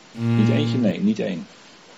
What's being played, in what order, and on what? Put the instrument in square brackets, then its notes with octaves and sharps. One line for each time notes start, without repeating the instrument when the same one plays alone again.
[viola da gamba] A#2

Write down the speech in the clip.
Niet eentje, nee, niet één.